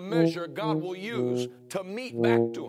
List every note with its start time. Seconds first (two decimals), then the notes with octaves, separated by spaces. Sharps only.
0.12 E3
0.62 D#3
1.13 B2
2.12 A#2